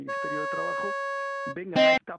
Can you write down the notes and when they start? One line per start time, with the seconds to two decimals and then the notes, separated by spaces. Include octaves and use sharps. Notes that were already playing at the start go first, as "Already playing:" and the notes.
0.08 C#5
1.76 C4 D#5